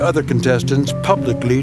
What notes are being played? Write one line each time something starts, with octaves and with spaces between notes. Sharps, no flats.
C3
F3
C3
D5
C#4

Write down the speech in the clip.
other contestants publicly